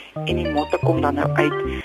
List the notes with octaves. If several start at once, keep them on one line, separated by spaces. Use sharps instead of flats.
D#3
D#2
D5
A#5
D#7
C3
F2
D3
F4
G4
C2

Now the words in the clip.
en die motte kom dan nou uit